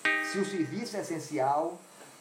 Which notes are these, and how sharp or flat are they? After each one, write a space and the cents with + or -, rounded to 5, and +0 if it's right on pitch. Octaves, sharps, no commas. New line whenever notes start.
D#4 +0 G4 +25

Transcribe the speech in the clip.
se o serviço é essencial,